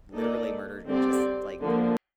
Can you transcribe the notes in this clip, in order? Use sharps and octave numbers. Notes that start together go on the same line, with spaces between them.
A#3 D#4 A4 D5
D3 G3 C4 G4 D5
D3 F3 A#3